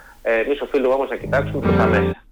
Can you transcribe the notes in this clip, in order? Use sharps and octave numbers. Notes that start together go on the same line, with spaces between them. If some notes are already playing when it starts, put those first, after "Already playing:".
G#1
F2 D3 G3 A#3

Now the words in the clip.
Ε, Εμείς οφείλουμε όμως να κοιτάξουμε προς τα μέσα.